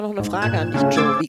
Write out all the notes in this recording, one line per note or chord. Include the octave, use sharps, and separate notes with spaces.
G#2
A#2 F#6 G#6 E7
C#3 A3 C#4
C5 D6 E6 G#6 A6